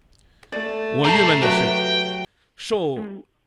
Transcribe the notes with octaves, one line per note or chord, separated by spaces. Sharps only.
A3 D5
D4 C5 A5 A#5
F#3 G4 B4 E5 G5